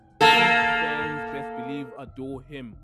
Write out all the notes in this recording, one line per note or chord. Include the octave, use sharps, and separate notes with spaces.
A#3 A4